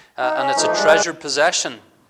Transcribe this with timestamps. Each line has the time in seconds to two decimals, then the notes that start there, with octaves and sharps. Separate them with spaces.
0.23 D#4
0.38 C#4
0.56 E3 F3 A3 D#4
0.75 G2 G#3 D4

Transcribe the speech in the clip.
uh, and it's a treasured possession.